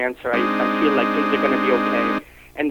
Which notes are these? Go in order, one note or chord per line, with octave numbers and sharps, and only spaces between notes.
G#3 C4 D4 D#4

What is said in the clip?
answer. I, I feel like things are going to be okay. And